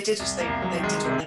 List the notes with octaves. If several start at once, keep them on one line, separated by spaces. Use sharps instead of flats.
C2
A#3
C2
F#3
D#3
G#3
C3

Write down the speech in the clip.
did was they they did what they're